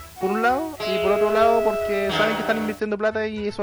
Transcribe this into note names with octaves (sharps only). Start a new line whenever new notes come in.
F#4
G#3 E5
G2 D#3 F#3